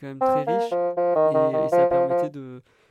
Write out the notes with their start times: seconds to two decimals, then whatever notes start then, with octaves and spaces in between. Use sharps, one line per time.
0.21 C4
0.47 A#3
0.72 F3
0.97 F3
1.16 D#3
1.34 D#3
1.53 D#3
1.72 F3
1.91 F3
2.10 F3